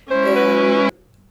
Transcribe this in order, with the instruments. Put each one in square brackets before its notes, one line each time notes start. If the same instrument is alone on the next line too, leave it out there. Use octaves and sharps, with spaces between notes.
[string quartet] G#3 C#4 E4 [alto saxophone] C5
[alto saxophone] B4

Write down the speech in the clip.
Um,